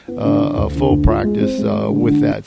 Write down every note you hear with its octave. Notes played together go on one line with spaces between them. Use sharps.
B3
D3
D3
D2
D3
D2
F4
G#3
C4
G#3
G#3
D3
D3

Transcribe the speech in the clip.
uh, full practice uh, with that.